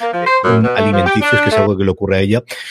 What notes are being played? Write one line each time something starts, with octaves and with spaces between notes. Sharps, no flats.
A#3
F3
C5
F#2
B2
A3
F3
G4
D4
A3